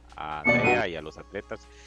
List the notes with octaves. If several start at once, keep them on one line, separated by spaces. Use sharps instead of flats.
D#2 B2 D5 C#7
G2 F#4 D#7